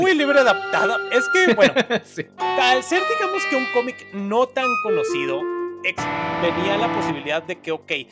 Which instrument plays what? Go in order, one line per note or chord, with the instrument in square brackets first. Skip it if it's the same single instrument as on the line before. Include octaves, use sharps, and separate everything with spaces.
[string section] G4 [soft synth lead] F6
[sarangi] F#4 [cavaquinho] A5 C#6
[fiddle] D#5
G4
[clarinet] D#6
A4
F4
F4
[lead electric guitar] E3 D4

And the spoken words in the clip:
Muy libre adaptada. Es que, bueno, al ser, digamos que un cómic no tan conocido, venía la posibilidad de que, ok,